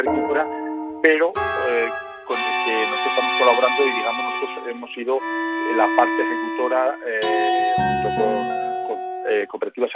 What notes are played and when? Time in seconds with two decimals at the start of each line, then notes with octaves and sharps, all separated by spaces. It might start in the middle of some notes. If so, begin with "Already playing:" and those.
0.06 D#4 A4 F5 A#5
1.35 G4 G#4 E5 C#6 D#6 G#6
2.29 C4 F#4 A5 D6 A6 D7
5.17 E4 D5
7.23 F4 F#4 B5
7.78 C#2 A#5 G6
8.17 A#3 C5
8.50 F5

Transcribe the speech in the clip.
Agricultura, pero eh, con el que nosotros estamos colaborando y digamos nosotros hemos sido la parte ejecutora eh, junto con, eh, cooperativas